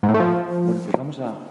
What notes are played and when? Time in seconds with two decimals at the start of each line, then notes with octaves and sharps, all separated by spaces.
0.03 G#2
0.09 A2
0.14 A3
0.20 F3